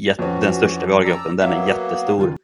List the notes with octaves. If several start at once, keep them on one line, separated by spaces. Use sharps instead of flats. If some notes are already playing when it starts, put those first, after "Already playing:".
F2 E3 C#4 F#4
D5 A#5 E6
F#3 A#3 B3 E5
F#1 D#2 F4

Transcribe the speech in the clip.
den största vi har i kroppen, den är jättestor.